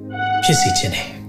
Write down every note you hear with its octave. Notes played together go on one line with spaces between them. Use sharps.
F#5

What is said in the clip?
ဖြစ်စေခြင်းတယ်။